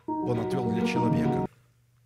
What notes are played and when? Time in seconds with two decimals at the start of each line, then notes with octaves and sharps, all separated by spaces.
0.08 D#4
0.22 F#3
0.37 F#3
0.52 F#3
0.66 A#3
0.81 A#3
0.96 D#4
1.10 C#3
1.25 F#3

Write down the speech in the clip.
Он отвел для человека.